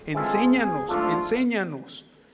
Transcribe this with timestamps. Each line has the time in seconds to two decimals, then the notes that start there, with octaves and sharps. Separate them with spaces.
0.14 E3 G#3 C4 F4 G#4 A4
0.52 G#4
0.88 G#2 F3 A3 D4 F4 A4